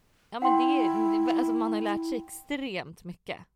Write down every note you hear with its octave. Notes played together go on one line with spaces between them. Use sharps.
E4 F#5 G5 C6